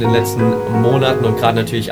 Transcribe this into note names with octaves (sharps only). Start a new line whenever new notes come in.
G#1 F#4 A#4
G#2 G#4 B4
F#3 F#4 A#4
G#4
G#1 G#4
F#4 A#4
E3 G#4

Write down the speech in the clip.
den letzten Monaten und gerade natürlich